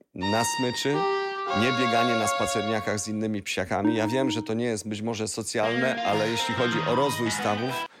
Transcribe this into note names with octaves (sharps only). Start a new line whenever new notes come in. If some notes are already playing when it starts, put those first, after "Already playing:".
A#5
G4
C#5 F5
D#4
A#3
F4
A#4
C4
F3
D#3
B5
D#5
G#2
B3
G5
E4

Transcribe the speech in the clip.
na smyczy, nie bieganie na spacerniakach z innymi psiakami. Ja wiem, że to nie jest być może socjalne, ale jeśli chodzi o rozwój stawów,